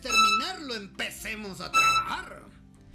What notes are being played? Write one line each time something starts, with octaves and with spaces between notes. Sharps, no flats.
E6
E6